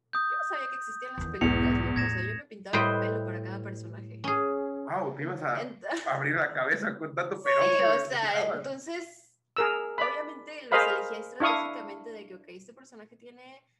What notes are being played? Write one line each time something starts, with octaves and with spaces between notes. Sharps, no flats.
D#6 G6
E2 D#3
B1 E2 G#2 C#7 F7
A2 G#6 A#6 E7
A2 G3 B4 C5 D#5 G5
C#4 G#4
C#5
G#4 A#4 E6
D5 B5
G#4 A#4 C5 D#5 F5 B5
D4 E4 F5 C#6 D#6